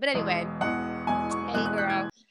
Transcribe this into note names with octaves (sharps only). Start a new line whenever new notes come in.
E1 E2 B2 G#3
E1 E2 B2 G#3 F#5
E1 E2 B2 G#3 G#5
C#6
E1 E2 B2 G#3 F#6
F#6
F#6
G#6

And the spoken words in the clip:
but anyway, hey girl.